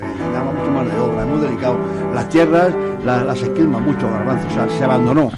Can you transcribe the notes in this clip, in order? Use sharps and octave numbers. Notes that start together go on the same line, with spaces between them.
F#2
E3 B3 D4
F#2
E3 B3 D4
E3
A3 D4 A4
E3
A3 D4 A4
F#2
E3 G3 D4
F#2
E3 G3 D4
D3
G3 D4 G4
D3
G3 D4 G4
B2
G3 C4
B2
G3 C4
G2
D3 F#3
G2
D3 F#3
E3
A3 E4 A4
E3
A3 E4 A4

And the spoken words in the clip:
eh, daba mucha mano de obra, es muy delicado. Las tierras la- las esquilma mucho garbanzo, o sea, se abandonó,